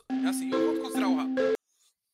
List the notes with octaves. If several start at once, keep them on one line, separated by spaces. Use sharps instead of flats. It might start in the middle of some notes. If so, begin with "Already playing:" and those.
C4
E4 A4 C5
C4
A4 C5